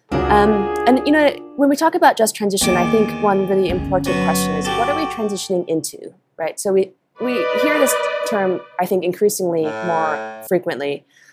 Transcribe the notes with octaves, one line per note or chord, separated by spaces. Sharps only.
C#2 C#3 D4 F4 F#4 G#4 A#4
E2 D#3 A#3 D6
G1 C#4
F#3 B3 F#4
F#4 G4 A4
B4 D5 D#5
A2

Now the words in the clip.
Um, and you know, when we talk about just transition, I think one really important question is what are we transitioning into, right? So we we hear this term, I think, increasingly more frequently.